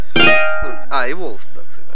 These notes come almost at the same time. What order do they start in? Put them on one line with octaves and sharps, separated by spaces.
G5 F5 G#5 D#5